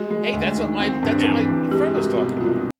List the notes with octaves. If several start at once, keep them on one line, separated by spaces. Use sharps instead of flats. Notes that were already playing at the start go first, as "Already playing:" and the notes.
Already playing: G#3 F#4
G#3
D2
D#3
C4
G2
E3
G2
G#3 G4
C2 F#4
B2 F#4
C2 F4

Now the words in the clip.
Hey, that's what my that's Now- what my friend was talking about.